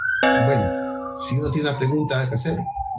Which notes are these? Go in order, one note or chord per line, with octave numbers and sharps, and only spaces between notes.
C4 B4 C#5 D#5 G#5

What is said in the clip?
bueno, si uno tiene una pregunta que hacer,